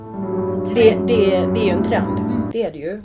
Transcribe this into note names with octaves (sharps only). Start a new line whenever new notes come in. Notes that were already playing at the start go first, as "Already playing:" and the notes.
Already playing: A2 A3
G3
F#3
G2 G3
F#2 F#3
F#2 F#3
G2 G3
A2 A3
A2 A3
G2 G3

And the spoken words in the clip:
det, det, det är ju en trend. Mm. Det är det ju.